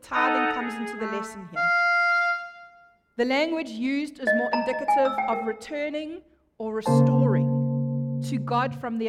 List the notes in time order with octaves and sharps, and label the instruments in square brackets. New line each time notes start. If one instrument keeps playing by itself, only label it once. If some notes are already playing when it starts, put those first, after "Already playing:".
[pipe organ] D#4 A4 D#5 F#5 A#5 D#6
G#4
A3
[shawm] F5
[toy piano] D#5
A#5
D#5
G#5
E6
G5
A#4
[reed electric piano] C#3 A#3 C5 A5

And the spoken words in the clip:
tithing comes into the lesson here. The language used is more indicative of returning or restoring to God from the